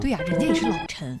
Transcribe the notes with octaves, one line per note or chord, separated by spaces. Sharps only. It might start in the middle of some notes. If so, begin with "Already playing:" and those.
C5
E3
E4
G#5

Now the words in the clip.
对呀，人家也是老臣。